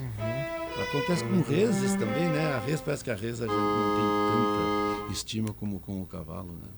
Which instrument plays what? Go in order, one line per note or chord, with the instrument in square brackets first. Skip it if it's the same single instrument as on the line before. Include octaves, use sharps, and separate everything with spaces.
[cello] E4
B4
A#2
G3
C4
[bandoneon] G#2 G#4 C6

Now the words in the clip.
Uhum. Acontece com reses também, né? A res parece que a res a gente não tem tanta estima como com o cavalo, né?